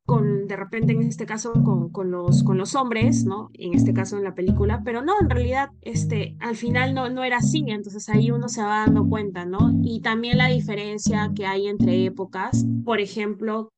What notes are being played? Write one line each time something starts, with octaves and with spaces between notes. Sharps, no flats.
C#3 E3 A#3
C#3 E3 A#3
C#3 E3 G3 A#3
C#3 E3 G3 A#3
A#2 A#3 C#4
A#2 A#3 C#4
E2 B2 G#3
E2 B2 G#3
G#2 D#3 G#3
G#2 D#3 G#3
C#3 G#3 B3
C#3 G#3 B3
G2 E3 A#3 C#4
G2 E3 A#3 C#4
G2 D#3 G#3
G2 D#3 G#3
A#2 A#3 C#4
A#2 A#3 C#4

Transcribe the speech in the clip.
con de repente en este caso, con, con, los, con los hombres, ¿no? En este caso en la película, pero no, en realidad, este, al final no, no era así, entonces ahí uno se va dando cuenta, ¿no? Y también la diferencia que hay entre épocas, por ejemplo,